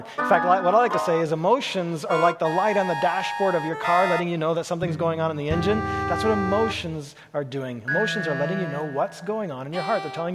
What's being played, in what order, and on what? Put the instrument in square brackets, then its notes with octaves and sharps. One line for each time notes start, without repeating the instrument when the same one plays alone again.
[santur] B3 D4 D5
G#5
D#5 F#5 A#5 C6
[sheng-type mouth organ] F4 B4 C#6 F6
G#5 A#5
A4
E5 F5 A5 A#5 D#6
[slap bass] G2 D#3
[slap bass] E2 C#3 G#3 [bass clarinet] G#2 [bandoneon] G4
[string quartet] E3 [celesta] F#6 G#6
[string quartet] G4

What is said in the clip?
In fact, what I like to say is emotions are like the light on the dashboard of your car letting you know that something's going on in the engine. That's what emotions are doing. Emotions are letting you know what's going on in your heart. They're telling